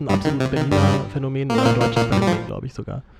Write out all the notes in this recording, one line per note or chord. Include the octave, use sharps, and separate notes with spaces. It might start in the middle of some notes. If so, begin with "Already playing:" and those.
G2 G3
D#3
C3
D#3
G2 G3
A#3
C4
A#2 A#3
A#2 A#3
A#2 A#3
G2 G3
G3
F3